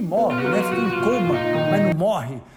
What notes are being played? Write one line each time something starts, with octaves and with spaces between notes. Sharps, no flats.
B3
F4
F#4
F#3 F4
F#4
F4
A#2 F#4
F#4
F4
A#2
F4
A#2
D#4
D#3 D#4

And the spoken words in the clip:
morre, né? Fica em coma, mas não morre.